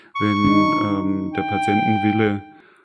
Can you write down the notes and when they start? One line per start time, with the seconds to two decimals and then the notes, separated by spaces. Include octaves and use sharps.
0.16 C#6
0.45 D4 D#4
1.33 G5